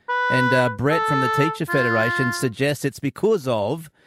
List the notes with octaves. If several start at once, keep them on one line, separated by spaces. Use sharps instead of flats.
B4
A4
F4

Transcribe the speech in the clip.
And uh, Brett from the Teacher Federation suggests it's because of